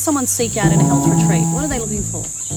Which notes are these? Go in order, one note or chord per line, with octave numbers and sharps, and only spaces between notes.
E3
C#3
C#3
E3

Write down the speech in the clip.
someone seek out in a health retreat? What are they looking for?